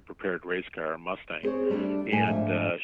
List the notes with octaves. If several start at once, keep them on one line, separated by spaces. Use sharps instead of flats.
C4 G#4 C5 C#5
G3 A3 C#4 D4
D#2 A2 A3 G#5
G#2 F3 A3 D4 E5 F5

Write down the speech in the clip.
prepared race car, Mustang and uh